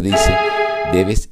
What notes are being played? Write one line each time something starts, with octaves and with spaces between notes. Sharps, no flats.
G#4 A4 E5 G#5 F7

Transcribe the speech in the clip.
dice, debes